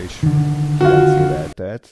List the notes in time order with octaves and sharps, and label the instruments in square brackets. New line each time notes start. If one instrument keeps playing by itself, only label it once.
[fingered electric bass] D3 D#3
[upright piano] F4 F#4